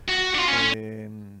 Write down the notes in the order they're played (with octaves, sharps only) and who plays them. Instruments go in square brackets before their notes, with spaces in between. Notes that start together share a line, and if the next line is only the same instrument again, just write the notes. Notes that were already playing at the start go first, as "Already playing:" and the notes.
[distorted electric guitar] F#4
D4
F4
C#4
C#4